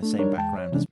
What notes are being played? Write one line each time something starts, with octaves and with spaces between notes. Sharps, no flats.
A3 D4
G3 D4 D#4 A#4 C#5
E2 G#3 G5 A5
C#5
C3 E3 F3 G#3 C#4 D4